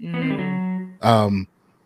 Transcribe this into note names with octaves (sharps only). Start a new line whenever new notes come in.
B3
C4
G3
F#3